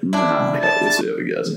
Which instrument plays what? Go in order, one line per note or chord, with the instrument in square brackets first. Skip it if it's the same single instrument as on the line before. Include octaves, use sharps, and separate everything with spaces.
[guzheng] D4 E4
[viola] A5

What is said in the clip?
nah. But we'll see how it goes.